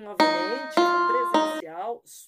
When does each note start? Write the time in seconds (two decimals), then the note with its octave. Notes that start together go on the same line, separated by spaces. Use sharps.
0.20 D#4
0.77 F4
1.34 D#4